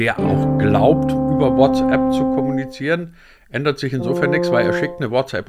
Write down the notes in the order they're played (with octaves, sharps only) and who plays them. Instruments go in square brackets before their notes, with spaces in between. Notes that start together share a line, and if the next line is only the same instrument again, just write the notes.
[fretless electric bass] D2 D3 G3 [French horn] C4
[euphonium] F3